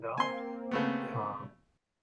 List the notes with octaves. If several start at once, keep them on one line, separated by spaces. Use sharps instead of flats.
A#3 C4 G#5 C6
C#3 A3 B3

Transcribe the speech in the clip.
dollars. Yeah. Um,